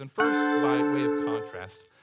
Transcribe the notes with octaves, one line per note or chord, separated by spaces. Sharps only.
D4 A4 C5 F#5 A6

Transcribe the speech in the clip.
And first, by way of contrast,